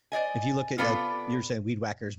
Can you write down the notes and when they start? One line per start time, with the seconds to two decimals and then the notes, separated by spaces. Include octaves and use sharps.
0.12 C5 D5 D#5 G#5
0.78 C3 B3 F4 A4 B4 D5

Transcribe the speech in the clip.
if you look at like you were saying weed whackers.